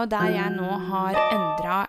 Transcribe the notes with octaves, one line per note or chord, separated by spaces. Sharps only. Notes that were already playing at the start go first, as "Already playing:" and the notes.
F3 F#4 G6
D#5 A5 D6